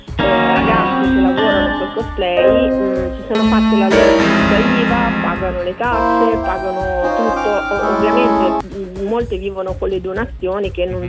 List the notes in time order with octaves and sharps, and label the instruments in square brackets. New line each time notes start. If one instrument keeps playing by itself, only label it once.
[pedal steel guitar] D#3 A#3 C#4 D#4
F3 G3 F#4 G4
C4
G#3 D4 D5
[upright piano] C4 C5 D#5
[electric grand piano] A3
G3 D#4 E4 A#4 C#5 D5
A1 F2 G#3
[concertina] A#3 E4 C5
G5
C#4 D#4 F4 C5
G5 D6 F6
G#3 A3 C#4 E4 G#4 A4